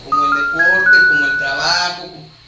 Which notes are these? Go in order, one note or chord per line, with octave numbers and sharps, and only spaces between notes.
D#6
F6
G#6
F#6